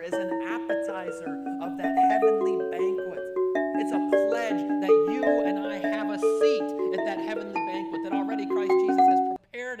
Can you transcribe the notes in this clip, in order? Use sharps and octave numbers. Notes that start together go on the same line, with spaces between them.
E4 C#5
E4
E4
E4 D5
B4
B4
C#4
C#4
C#4
C#4 E5
F#5
C#4
E5
A4
F#4
C#5
F#4
C#5
C#5
F#4
D4 E5
D4
D4
G4 D5
B4
D4
D4
A4
D4
E5
D4 D5
D4
C#5
D4 E5
D4
A4
A4 D5
D4
F#4
E4 E5
E4
B4
E4 A5
E4
E4
C#4
C#4
F#4
F#4 G5
C#4
F#5
C#4